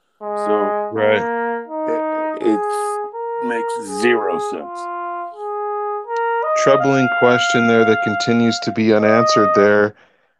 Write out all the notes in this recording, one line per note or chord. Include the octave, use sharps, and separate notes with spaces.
G#3
A#3
D#4
G#4
A#4
G#4
F4
G#4
A#4
D#5
F5
D#5